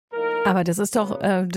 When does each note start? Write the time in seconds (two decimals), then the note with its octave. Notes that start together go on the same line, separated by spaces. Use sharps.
0.13 A2 F3 A#3 D#4 A#4
0.94 C#3 F#3 B3